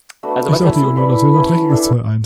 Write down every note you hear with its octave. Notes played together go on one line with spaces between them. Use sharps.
A3 D4 F#4 B4
C#4 E4 A4
E4 B4 D5
C#4 E4 B4
D4 A4 E5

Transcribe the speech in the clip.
also ich was sag die du? Union, das wird ein dreckiges 2-1.